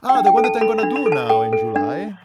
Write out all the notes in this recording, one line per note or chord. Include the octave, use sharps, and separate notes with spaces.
G5
D4
G5
A4
A5
A4 B5
B5
D4
B5
A4
A5
A4 G5
A4
D4